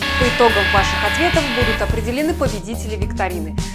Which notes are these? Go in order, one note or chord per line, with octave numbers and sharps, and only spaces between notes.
D4 C#5